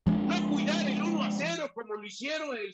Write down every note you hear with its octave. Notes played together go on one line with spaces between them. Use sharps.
F3 G#3 C#4 D4